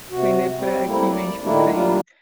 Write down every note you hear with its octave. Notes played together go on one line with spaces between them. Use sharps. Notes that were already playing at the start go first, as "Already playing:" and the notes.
C3 F#4
G3 C4
G3 A3 A#3 C4 E4
D5
A#2 D#3 A3 A#3 D4 E4
G3 A#3 D4 F4